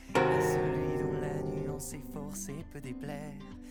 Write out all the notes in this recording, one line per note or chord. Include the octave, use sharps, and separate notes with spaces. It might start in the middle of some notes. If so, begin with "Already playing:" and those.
D#2 C3 C4 F#4 A#4